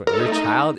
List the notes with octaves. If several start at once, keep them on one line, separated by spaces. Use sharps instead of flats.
A#4
A4
D#4
A3
D#4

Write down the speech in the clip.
one. Your child